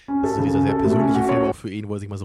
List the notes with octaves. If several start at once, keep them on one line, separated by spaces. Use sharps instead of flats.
C#4
A4
C#3
C#4
A4
A3
C#4
F#4
C#5